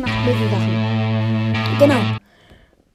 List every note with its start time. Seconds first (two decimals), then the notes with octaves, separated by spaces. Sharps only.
0.07 A2
1.54 A2
1.91 A2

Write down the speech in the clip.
macht böse Sachen. Genau.